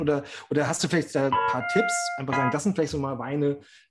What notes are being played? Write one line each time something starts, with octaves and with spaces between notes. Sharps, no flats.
A#4 C#5 A5 B5
F5
G#4 F5 G#5 B5